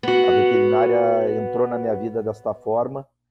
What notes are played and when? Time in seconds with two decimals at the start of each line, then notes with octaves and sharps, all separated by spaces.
0.03 B3 F#4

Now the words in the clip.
a veterinária entrou na minha vida desta forma